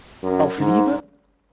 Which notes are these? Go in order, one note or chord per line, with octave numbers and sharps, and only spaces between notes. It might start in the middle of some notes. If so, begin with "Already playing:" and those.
F#2
G#2